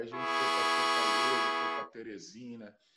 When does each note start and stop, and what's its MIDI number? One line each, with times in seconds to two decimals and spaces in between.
0.14 1.83 59
0.14 1.83 64
0.14 1.83 68
0.14 1.83 85